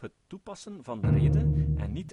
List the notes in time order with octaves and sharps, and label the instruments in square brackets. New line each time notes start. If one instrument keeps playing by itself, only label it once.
[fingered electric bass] D2 A#2 D3 D#3